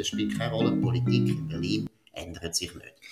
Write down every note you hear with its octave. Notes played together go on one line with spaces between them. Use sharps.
G#3 C4
D#3
G3 C4 D#4
B2
G3 D4 F4
D#3
G3 C4 F4